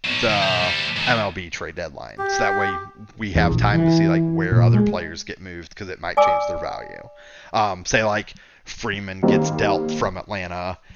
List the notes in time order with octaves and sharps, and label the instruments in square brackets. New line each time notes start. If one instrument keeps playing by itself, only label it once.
[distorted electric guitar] B2 F#3
D#3
C5 A#5
D2 G3
G#2 D#3
[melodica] G4
[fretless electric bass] E2
A#1
E3
A#2
G#3
[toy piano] D5 G#5 D6 E6
[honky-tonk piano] D#3 G3 A#3 C4 D#4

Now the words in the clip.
the MLB trade deadline. So that way we have time to see like where other players get moved because it might change their value. Um, say like Freeman gets dealt from Atlanta